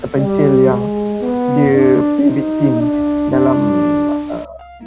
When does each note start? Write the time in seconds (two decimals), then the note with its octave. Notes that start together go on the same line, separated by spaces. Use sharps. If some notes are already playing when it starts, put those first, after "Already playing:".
0.16 G3
0.68 G#3
1.21 B3
1.74 D4
2.26 D#4
2.78 D4
3.31 D4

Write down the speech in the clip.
terpencil yang dia play victim dalam uh,